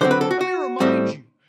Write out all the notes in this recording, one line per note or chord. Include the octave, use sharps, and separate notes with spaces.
D3 F#3 C4 C5
B4
A4
F#4
F#4
A2 G3 C4